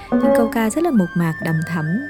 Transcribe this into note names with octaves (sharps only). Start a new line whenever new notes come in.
B3
C#4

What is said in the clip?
những câu ca rất là mộc mạc đầm thắm